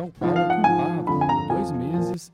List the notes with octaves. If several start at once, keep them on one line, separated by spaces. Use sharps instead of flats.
G#2 F3
F5
F#5
G#2 F3 G#5
F2 D3 F3 B5
G#5
A#5
F2 F3 G#5
A#2 F3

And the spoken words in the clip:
ao qual acampavam por dois meses